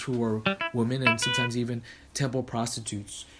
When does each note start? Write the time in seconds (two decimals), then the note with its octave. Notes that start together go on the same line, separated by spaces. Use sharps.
0.46 G3
0.61 E4
1.07 E4
1.22 B4